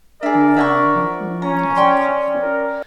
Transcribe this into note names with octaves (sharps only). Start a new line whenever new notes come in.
D4 G#4 A#4 D5 E5
E5 F#5 C#6
F3
C#4 A#5
D5 G5 C6
A#4